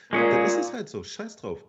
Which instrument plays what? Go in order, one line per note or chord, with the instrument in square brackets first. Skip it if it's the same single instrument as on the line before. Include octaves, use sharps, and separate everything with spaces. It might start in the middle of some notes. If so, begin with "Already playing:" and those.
[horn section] A#2 [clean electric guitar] G#3 C#4 G#4